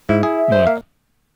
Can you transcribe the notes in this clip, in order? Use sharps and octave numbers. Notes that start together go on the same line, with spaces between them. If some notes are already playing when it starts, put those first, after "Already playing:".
G#2 E4
E4 G#4
E5
C5
A#3 F5